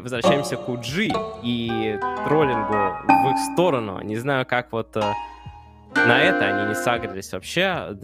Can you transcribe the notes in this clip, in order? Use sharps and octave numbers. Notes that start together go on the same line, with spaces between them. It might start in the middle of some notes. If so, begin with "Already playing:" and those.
F#3 C#4 D4 F4 G#4
A3 F#5
G4
B3
G#3
C#5
C#4
D#5
C#4 A5
G#5 A#5
C4 D4 F4 A#4 G5 F#6 G6